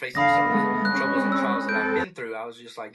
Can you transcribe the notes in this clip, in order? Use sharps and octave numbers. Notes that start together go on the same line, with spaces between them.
D3 F5 B5 D#6 A#6
G#3 A3 B3
G#3 C#4 F#6
E6
C4 A4 G6 D7